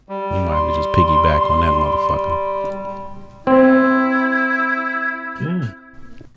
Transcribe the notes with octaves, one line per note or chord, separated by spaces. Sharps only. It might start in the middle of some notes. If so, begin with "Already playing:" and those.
G3
C6
C4 E4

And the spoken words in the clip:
We might have to just piggyback on that motherfucker. Yeah.